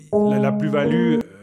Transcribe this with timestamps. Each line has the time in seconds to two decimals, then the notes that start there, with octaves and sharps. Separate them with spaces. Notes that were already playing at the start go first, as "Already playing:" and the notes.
0.13 G#3
0.84 A#3